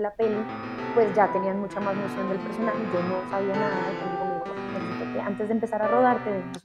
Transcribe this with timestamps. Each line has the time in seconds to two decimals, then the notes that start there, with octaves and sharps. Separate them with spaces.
0.22 B2
0.33 C3 G4
0.49 A2
0.63 B2
0.78 C3 A4
1.02 E3
1.20 G3
1.25 F3 B4
1.70 E3 B4
1.81 B2
1.93 D3
2.04 B2
2.16 B2 C5
2.28 F3
2.40 A3
2.51 G3
2.62 E3 C5
2.74 B2
2.85 A2
2.92 B2
2.96 A2
3.07 B2 B4
3.31 C3
3.54 D3 A4
3.72 F3
3.76 E3
4.00 G4
4.46 G3
4.57 B2
4.68 A2
4.80 A2
4.91 B2
5.83 C3 D5
5.96 B2
6.10 C3
6.29 C3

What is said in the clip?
la peli, pues ya tenían mucha más noción del personaje, yo no sabía nada y cuando me dijo, bueno, necesito que antes de empezar a rodar te vengas